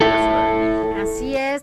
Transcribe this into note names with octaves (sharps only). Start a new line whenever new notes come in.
E4 A4